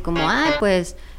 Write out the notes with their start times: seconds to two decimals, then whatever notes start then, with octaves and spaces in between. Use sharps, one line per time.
0.16 C#3 C#4
0.45 D3 D4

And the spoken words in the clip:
como, ay, pues,